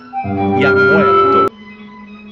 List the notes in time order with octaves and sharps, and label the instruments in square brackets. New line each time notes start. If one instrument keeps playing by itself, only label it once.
[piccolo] G5
[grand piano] G2 [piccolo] F5
[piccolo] G5
[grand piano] G3
[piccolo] G5
[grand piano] G3 [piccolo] F6
[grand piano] G3 [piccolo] F6
[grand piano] G3
[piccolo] E6
[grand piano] F4
[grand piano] C#4 [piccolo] E6